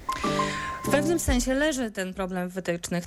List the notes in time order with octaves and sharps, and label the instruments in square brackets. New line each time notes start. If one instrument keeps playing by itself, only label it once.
[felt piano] C6
D3 G3 D6
C6
C3 G3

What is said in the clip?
W pewnym sensie leży ten problem w wytycznych.